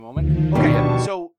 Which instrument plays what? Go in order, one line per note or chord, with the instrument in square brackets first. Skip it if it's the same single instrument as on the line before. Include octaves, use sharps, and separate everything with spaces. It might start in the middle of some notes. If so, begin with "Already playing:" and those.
[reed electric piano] D2 [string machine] D#3 F3
[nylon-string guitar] B2 G3 [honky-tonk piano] D#3 D4 [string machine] A5 C#6